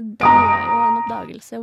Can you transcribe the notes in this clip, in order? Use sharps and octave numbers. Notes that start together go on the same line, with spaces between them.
A#5 D#6 D7